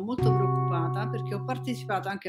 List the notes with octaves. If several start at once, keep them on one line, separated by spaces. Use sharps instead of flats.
C3 F#4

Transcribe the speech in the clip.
molto preoccupata perché ho partecipato anche